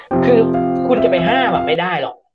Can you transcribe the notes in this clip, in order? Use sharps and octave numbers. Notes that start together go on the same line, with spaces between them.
C3 F3 C4 G4 G5
F5
E5
E5
F5
F5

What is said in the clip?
คือคุณจะไปห้ามอะไม่ได้หรอก